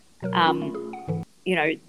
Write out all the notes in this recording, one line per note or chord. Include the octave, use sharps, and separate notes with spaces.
B2 F#3 A#4
C#4 F4 B5
A3
G#4
F#5
G#2 D3 E3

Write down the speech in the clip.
um, you know,